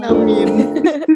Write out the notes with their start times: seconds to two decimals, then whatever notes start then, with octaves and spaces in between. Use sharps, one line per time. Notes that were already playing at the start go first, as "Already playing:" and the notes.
0.09 F2 A3 D4 F4 A#4